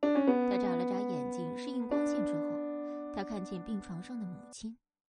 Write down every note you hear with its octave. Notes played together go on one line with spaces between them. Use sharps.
D4
C#4
B3
D4